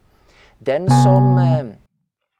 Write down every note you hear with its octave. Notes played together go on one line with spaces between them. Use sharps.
C3 B3 G#5